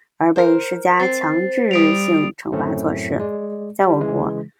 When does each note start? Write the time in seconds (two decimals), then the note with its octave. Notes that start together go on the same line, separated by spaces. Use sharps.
0.36 A#4 C5
1.00 C4 C5 A6 C7
1.71 G3 D#6 D7 F7
2.52 F#2 A2 A3 C4 C#4
3.20 G#3 D5
3.80 G3
4.00 C#3 E3 G#3